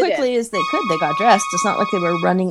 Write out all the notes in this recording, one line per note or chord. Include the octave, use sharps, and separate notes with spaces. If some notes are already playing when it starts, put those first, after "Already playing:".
C#6 D#6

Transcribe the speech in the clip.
quickly as they could they got dressed it's not like they were running